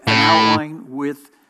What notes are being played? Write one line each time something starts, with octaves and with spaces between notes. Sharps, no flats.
A2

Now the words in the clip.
an outline with